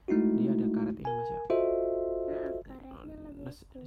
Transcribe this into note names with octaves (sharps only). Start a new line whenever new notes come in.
G#3 A3 D#4 E4 F#4
A#4 G#5
F4 F#4 A4 C5 D#5 E5